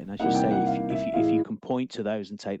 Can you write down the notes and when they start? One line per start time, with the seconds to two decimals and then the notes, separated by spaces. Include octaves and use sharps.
0.20 C3 E3 G3 A#3 D#4 F#5
0.35 G5
0.51 F#5
0.67 F5
0.90 E5
1.13 A2 E3 G#3 F5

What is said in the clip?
And as you say if if you, if you can point to those and take